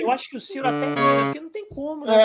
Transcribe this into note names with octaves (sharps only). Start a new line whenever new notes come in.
D3
C#3 G#3 C#5